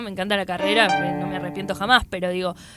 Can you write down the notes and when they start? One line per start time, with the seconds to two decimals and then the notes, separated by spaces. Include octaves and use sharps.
0.58 D4 D#4 D5
0.89 D3 G5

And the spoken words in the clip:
Me encanta la carrera, eh, no me arrepiento jamás, pero digo,